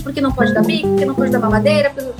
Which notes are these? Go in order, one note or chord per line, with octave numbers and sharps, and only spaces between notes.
C3 G#3 A#3 C5 G#6
E3 G#3 A3 F4
G3 G4
G#3 B3 F4
A#2 G#3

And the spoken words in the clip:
porque não pode dar bico, porque não pode dar mamadeira.